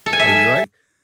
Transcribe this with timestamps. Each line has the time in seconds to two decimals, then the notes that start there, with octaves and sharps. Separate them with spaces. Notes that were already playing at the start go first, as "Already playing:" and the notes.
0.06 A4
0.13 G#5
0.19 E5